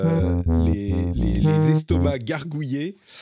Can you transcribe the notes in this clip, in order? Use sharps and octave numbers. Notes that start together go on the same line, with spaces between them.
E3
F2
E2
F2
A#1
D#3
F2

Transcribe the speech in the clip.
les, les, estomacs gargouillés.